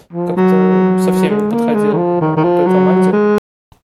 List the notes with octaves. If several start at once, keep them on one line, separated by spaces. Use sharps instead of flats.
F3
F#3
G#3
A#3
G#3
D#3
F3
D#3
D#3
F3
F#3
G#3